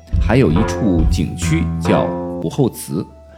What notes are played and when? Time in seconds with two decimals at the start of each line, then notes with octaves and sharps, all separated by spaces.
0.13 F2
0.50 E2
0.56 F2
0.99 F2
1.42 E2
1.85 F2